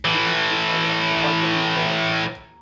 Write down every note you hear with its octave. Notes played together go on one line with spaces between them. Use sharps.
A2 E3